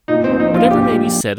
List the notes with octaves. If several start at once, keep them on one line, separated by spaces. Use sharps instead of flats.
A#2 D#4
C4
A#1
D#4
A#3 F4
A#2 G4
A#1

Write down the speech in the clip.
Whatever may be said